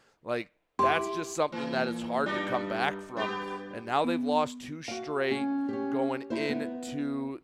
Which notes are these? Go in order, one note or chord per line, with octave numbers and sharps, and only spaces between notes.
E4 G4 C6
A#2 E3
G2 G3 D4 D#4
G2 B3 G4
B3
F#4 F5
C#4
C#4 G4
D#4 E4 C5
B3